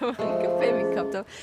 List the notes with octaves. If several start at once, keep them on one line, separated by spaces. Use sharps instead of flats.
F3 G#3 A3
C#4 G#4